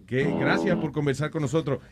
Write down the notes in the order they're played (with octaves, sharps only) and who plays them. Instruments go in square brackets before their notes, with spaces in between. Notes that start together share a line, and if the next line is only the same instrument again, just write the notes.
[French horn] E2 [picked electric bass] E3 G3 D4
[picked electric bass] F3 A3